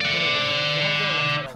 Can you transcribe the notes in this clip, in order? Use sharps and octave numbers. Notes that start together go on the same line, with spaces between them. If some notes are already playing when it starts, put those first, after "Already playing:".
D5 F#5